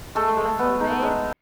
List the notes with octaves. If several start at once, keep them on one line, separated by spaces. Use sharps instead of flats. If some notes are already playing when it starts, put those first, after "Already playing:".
G#3 A3 A4
G#3
B3
D#4
G#3